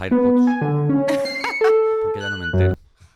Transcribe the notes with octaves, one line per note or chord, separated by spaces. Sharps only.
B3
G#5
D3
C#4
C7
C#7
A4
F#6
F#2